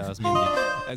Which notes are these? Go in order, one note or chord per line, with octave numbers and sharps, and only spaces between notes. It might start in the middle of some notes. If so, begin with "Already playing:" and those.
F4
D#5
D4
C5